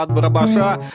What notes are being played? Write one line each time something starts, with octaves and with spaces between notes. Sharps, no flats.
A#2
A3
C#3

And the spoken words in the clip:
от Барабаша,